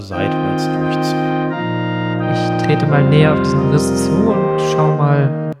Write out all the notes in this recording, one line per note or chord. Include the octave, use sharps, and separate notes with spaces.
D#3 C4 F4 D#5 G5
D#5 G5
A#2 F3 D#4 F5 A#5
D#5 G5
F2 C3 G3 C4 F4 C5 F5
C5 F5
A#4 D#5
D#3 A#3 D#4 G4 C5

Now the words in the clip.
seitwärts durchzwängen. Ich trete mal näher auf diesen Riss zu und schau mal